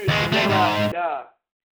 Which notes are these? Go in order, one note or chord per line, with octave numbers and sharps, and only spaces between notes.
D#2 G#3
A3 C4
G#2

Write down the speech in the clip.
ce nerf-là, il a